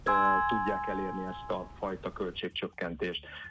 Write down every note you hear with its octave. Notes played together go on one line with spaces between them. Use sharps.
G#5 C6 E6 G#6